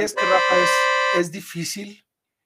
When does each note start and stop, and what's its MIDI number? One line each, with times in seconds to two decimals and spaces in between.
0.17 1.17 72
0.17 1.17 74
0.17 1.17 83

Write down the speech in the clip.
y es que Rafa es, es difícil,